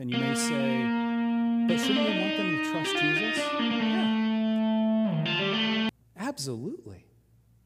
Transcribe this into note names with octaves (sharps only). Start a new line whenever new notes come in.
A#3
A#3
C4
D4
D#4
G4
F4
D#4
D4
A#3
A#3
A3
D#3
F3
G3
A3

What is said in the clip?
And you may say, but shouldn't we want them to trust Jesus? Yeah, Absolutely.